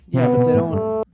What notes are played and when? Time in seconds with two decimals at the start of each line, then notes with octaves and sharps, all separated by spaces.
0.14 C3
0.20 B2 B3
0.37 B2
0.54 A2
0.72 G2 A3